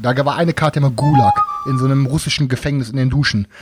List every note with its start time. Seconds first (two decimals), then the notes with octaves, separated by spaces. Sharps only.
1.01 A5
1.12 G#5
1.24 G#5
1.35 D#6
1.47 D6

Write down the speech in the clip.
Da war eine Karte immer Gulag in so einem russischen Gefängnis in den Duschen.